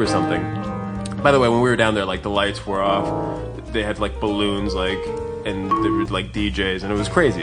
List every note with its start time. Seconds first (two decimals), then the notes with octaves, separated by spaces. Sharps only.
0.05 D#3 G5
0.53 A2 G3 G#3
2.83 A1 D3 E3 G#3 D#4
4.66 A#4
5.71 E4 C#6